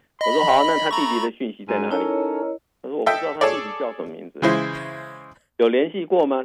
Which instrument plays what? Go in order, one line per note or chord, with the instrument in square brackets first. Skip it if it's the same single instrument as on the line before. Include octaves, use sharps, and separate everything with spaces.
[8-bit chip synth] D#5 [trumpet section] B5
[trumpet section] A3 A#5 [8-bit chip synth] B5 C#6
[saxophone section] G#2 F#3 G#3 [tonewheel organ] G#5
[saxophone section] C#4 A#4 [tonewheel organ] D#4 A4 [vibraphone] E4 C#5 D#5
[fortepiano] A4 D#5 E5 G5
G#4 A4 C#5 D5
C#3 E3 G#3 E4 C5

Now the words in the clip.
我说好，那他弟弟的讯息在哪里？他说我不知道他弟弟叫什么名字，有联系过吗？